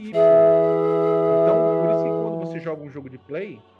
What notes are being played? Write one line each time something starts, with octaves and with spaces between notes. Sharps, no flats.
E3 G#4 E5